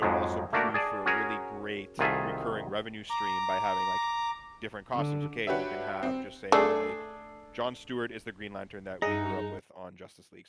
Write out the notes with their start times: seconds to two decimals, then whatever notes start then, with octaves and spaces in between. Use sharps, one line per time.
0.01 F2 G#2 F3 F#3 G#3
0.53 A3 A#3 D4 F#4 A#4
0.74 G#4 D5 A5
1.06 C#4 F#4 G#4 A#4 C#5
1.99 C2 D#3 F4 G#4 A4 E5
3.10 A#5 D6
4.95 D3
5.47 D4 F#4 G4 B4 C#5 E5
6.03 C4
6.52 A3 D4 G#4 A4
9.02 G2 D#4 G#4 D#5 E5 F#5 A#5